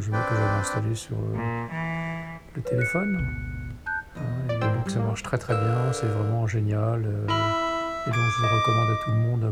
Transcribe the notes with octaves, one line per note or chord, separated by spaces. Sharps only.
C4 D4 B4 D5 G5
A#2
E3
B4 C#5
F#6 C#7
G#1 D2 B2
A5 F#6 G6
E2 D#5
D5
G#2 E4 A#4 C5 G5 E6
G3
A#3
D3 A#4 B4 F5 E6
E4 E5 B5
D6 G#6 D7
D#5